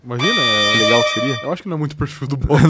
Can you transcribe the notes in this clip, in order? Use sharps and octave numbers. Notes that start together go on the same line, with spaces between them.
D#5 D6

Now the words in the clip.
Imagina, é, Que legal que seria. eu acho que não é muito perfil do Bottas.